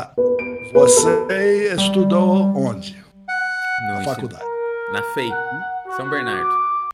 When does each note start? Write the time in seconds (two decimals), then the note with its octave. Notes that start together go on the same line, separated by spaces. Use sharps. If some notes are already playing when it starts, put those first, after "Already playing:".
0.18 B4
0.39 D7
0.75 B4
0.97 A4
1.78 G3
3.28 F#5
4.40 A#4
5.29 F#5
5.87 F#4
6.32 D6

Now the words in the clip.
Tá. Você estudou onde? No na faculdade. Na FEI, São Bernardo.